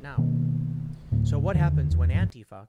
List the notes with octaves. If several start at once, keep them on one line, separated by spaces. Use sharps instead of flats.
B2 D#3 A#3
D2 A2
E2 D3 D#3
E2
A1 G2 F3